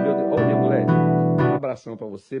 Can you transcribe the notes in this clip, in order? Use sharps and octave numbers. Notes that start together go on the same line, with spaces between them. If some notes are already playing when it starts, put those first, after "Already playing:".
Already playing: G3 B3 E4 G4
B2 A3 D4
E3 B3 F#4
C3 E3 B3 D4 F#4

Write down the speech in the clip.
Meu Deus, oh, minha mulher, abração para você.